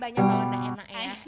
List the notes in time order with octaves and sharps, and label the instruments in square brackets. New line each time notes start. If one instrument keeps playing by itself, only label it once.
[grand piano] B2 [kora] G3